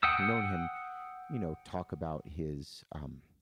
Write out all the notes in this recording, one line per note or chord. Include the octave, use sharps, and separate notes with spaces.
F#5 G5 D#6 E6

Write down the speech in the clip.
known him, you know, talk about his um,